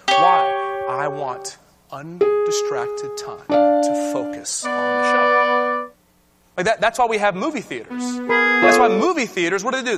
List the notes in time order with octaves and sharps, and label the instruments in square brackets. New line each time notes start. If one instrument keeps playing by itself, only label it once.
[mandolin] G4 C#5
[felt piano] G#4
D4 D5 F5
[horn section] B3 D5
[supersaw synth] B3
[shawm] G#4 [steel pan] A#4 B5
[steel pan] F4 C#5 D#6 [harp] A4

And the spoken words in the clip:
Why? I want undistracted time to focus on the show. Like that, that's why we have movie theaters. That's why movie theaters, what do they do?